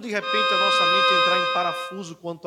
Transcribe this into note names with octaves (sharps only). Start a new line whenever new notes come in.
C5 D#6